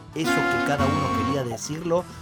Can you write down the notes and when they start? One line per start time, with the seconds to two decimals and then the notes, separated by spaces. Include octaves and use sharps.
0.24 B3 C#4 F4
0.79 F#2 A#3 C4 C#6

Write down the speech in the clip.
eso que cada uno quería decirlo,